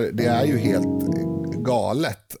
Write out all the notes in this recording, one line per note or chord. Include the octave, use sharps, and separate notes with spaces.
G#2 D#3 A#3 E4
F#2 C#3 G#3 D#4
F#2 C#3 E3 A#3 E4
D#3 G#3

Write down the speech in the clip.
det är ju helt galet